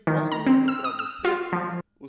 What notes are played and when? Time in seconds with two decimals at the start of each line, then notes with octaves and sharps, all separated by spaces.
0.07 D#3
0.32 A#5
0.46 C4
0.68 E6
0.84 D#6
0.99 E6
1.25 F4
1.52 F3